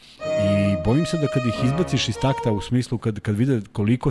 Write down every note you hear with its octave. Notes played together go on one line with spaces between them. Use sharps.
F#2 D#3 D#5
D#5
C#2 C#3
A#4